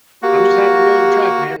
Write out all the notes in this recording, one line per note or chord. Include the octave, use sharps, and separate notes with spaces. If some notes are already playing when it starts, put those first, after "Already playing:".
A#3 F#4 G4